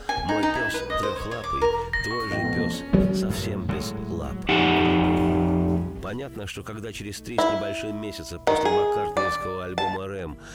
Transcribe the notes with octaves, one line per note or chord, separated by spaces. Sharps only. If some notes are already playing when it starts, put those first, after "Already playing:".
G#5
D#4
D#4
E4
B4
D#5
C5
C#5
C#5
D6
A#4
A#6
C#6
A1 G5
F2 B2
F2
F#3 G#3 B3
F#2 A2
A2 F#3 G#3
F2 D#4 G4 F#5
E4
D#3
G#4
D5
A5